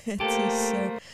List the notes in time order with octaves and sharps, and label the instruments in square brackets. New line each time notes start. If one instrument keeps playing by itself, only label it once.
[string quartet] A3 A#3 C5 [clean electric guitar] G4 A4